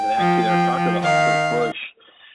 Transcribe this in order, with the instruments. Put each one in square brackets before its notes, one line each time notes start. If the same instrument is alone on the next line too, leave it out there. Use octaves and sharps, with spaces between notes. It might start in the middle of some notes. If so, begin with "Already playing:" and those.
Already playing: [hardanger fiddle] G5
[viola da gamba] F3
F3
F3
[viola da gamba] D#3 [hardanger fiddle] F5